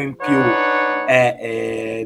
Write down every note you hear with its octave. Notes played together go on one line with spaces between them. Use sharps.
D4 D#4 B4 C#5 F#5